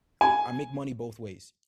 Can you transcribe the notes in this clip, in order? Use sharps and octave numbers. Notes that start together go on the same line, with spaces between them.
G#5